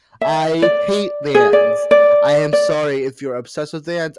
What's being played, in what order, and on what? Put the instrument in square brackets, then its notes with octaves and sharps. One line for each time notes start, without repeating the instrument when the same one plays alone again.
[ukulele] E5
D5
G#4
D5
D5
D5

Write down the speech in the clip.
I hate Vans. I am sorry if you're obsessed with Vans.